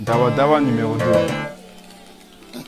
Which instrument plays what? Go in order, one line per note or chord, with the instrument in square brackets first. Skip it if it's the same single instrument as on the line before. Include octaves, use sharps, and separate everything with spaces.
[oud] E3
D2 D3
F2 F3
E2 E3
D2 D3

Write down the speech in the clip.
Dawa Dawa numéro 2.